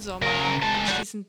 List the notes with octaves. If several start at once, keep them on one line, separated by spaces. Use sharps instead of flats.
C#3 A#4
G#3 A5
G3 F#4